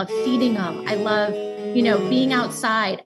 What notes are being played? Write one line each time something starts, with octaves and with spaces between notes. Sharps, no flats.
A3 A4
B2
C#4 C#5
A3 E4 E5
B2
G#3 D#4 D#5
G#3
B3
G#3
D#2 G#3 G#4
F#3 F#4
D#2 D#4
C#4
A3 C#4